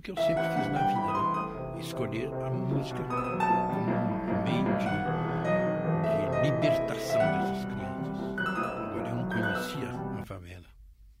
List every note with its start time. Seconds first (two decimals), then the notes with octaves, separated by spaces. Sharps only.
0.17 E3 E5
0.36 A1 F#5
0.56 G2 F#5
0.76 G3 G5
0.95 E3 B5
1.08 D#6
1.15 A1 C6
1.34 A3 D#6
1.55 C3
1.73 E3
1.93 C3
2.12 A3
2.32 C3
2.52 F#3
2.71 B1
2.91 B2
3.10 B3 D#6
3.17 E6
3.24 D#6
3.30 F#3
3.40 A5
3.50 B1
3.69 G3
3.88 B1
4.08 A2
4.28 B1
4.47 G3
4.66 B1
4.86 D#3 F#5
5.05 E1
5.25 E2
5.45 F#3 D#5
5.64 D#3
5.84 E1
6.03 A3 E5
6.24 C3
6.32 D#5
6.43 E3
6.62 E4 E5
6.82 A3
7.00 C3
7.10 E5
7.20 G3 F#5
7.40 C2
7.60 B2
7.79 C4
7.98 G3
8.19 C2
8.38 F#3 F#6
8.46 E6
8.55 B1 D#6
8.63 E6
8.78 A2
8.96 B1
9.16 F#3
9.31 B1 G6
9.43 F#6
9.54 B3 E6
9.74 B2
9.94 G3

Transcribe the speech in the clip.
que eu sempre fiz na vida, né? Escolher a música como meio de, de libertação dessas crianças. Agora, eu não conhecia a favela.